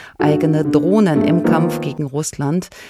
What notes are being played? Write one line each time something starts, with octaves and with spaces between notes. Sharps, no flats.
G2 F#4 A4
D3
G2 A3 A4
D#3 F3 A#3 B3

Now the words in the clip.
eigene Drohnen im Kampf gegen Russland,